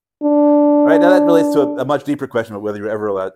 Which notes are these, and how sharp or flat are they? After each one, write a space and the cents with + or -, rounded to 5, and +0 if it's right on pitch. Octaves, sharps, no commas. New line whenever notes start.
D4 -5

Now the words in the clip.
All right now that relates to a, a much deeper question about whether you're ever allowed